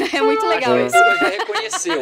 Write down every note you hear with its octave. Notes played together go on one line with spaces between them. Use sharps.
A4
B2
F5